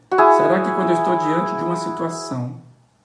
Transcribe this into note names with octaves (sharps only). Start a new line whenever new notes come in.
F#4
E4 G#4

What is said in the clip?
Será que quando eu estou diante de uma situação,